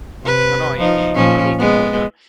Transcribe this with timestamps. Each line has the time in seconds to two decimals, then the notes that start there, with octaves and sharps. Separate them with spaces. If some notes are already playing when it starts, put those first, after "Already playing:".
0.23 C3 B4
0.77 F3 D#4
1.15 A#2 F3 C#4
1.59 G#3 B3